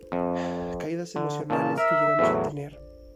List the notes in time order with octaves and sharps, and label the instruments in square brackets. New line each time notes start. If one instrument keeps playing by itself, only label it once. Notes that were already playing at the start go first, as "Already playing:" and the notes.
[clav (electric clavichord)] F2
D3
[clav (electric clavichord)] A#2 C#3 [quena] A5
[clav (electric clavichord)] A#4 [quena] E5
[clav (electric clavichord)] E2 A2 F#3